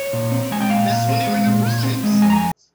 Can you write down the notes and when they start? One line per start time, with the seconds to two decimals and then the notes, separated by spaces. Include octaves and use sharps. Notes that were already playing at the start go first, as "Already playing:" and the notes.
Already playing: C#5
0.13 A#2
0.31 C4
0.51 G#3 G#5
0.60 G5
0.69 A#2 F5
0.89 A#2
1.08 C4
1.27 G#3
1.47 A#2
1.66 A#2
1.83 C4
2.03 G#3
2.22 F2 G#5
2.30 A#5
2.36 G#5